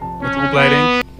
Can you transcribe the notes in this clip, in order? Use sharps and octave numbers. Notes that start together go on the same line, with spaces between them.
C#4
B3